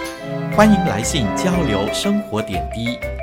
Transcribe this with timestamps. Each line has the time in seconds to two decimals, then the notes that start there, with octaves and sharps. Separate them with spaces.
0.16 C#3 E3 G#3 C#4 E5
0.63 G5
1.10 C#3 G3 B3 E5
1.57 E5